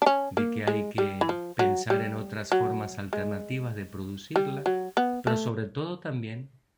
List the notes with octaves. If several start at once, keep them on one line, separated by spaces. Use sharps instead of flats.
D4
C#4
A#3
G#3
G3
E3
F3
F#3
G3
F#3
G#3
G3
F#3
B3
A3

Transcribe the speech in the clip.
de que hay que pensar en otras formas alternativas de producirla, pero sobre todo también,